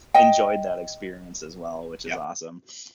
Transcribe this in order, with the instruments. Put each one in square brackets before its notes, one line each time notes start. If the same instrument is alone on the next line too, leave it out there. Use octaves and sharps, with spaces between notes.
[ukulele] D#5 G5